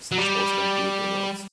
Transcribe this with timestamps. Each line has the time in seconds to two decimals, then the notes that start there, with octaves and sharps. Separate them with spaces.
0.12 F#3
0.18 G3